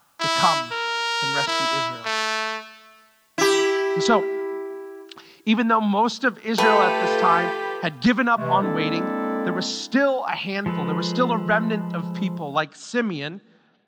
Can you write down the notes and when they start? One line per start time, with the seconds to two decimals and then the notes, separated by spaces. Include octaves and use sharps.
0.20 E4
0.71 A#4
1.47 E4
2.05 A3
3.38 E4 G4
6.58 A3 F4 G4 A4 B4 B5
8.37 C3 E3 G#3 A3
8.62 G#3 A#3 C4 D4 E4 A4
10.66 F3 G#3 A4 B4